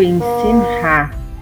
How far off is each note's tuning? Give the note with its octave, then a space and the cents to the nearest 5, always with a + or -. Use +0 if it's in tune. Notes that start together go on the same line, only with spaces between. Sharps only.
A#3 +40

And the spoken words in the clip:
em Simha,